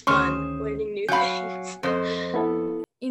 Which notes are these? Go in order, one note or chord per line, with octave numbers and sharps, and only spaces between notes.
D2 D#3 C#4 G#4 C5 C6 C#6 F6
F#3 F5 G#5 B5 G6
F2 A4 C5 D#5
B3 E4 A4